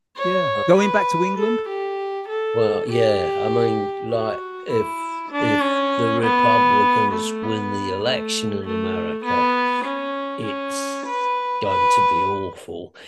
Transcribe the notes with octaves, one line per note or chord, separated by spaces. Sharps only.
C#5
B4
A4
G4
A4
G4
F#4
E4
D4
C#4
B3
A3
B3
A3
A3
B3
C#4
C#4
B4
B4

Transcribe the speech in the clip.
Yeah. Uh, Going back to England? Well, yeah. I mean, like if if the Republicans win the election in America, it's going to be awful.